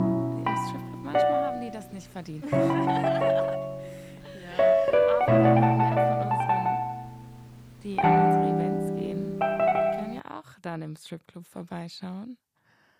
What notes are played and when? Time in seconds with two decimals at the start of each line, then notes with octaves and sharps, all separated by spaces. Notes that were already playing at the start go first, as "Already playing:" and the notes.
Already playing: B2 F#3 C#4 E4 E5
0.46 G5 B5
1.15 D5 F#5
2.52 C#3 F#3 C#4 E4 C#5 E5
2.70 G5 B5
2.87 F#5 A5
3.04 E5 G5
3.21 C#5 E5
4.59 C#5 E5
4.88 C#5
4.93 B4 D5
5.21 F#5
5.28 B2 A3 E4 C#5 E5
5.45 D5 F#5
5.56 G5
5.62 F#5 A5
5.79 F#5 A5
5.92 E5
5.97 D5 F#5
6.31 A5
6.40 G5
6.49 F#5 A5
6.66 F#5 A5
7.98 G5
8.03 E3 G3 D4 F#5 A5
9.41 E5 G5
9.60 E5
9.68 F#5
9.75 E5 G5